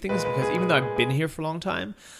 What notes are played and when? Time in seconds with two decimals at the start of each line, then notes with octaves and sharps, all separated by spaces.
0.09 A#2 G#3 B4
0.25 B4
0.42 G#4
0.58 G#4
0.82 G#4
0.96 G#4